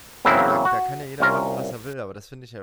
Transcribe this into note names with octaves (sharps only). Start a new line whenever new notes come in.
E2 C#3 F#3 A#3 C4 E4
F#4
C2 C#4 F4 A#4